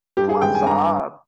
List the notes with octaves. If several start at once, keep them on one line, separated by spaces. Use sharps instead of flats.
G2 G4
G#4
G#1 G5
G#5
G2 A#5